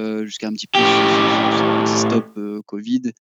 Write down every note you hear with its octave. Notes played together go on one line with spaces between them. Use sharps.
A2 G4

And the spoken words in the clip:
jusqu'à un petit peu ce ce ce ce petit stop, covid